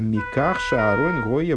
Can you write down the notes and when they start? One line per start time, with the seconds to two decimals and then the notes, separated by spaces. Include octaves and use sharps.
0.17 B4
0.77 A#4